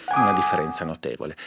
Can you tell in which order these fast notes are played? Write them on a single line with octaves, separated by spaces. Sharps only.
F#5 G#5 D6 D#6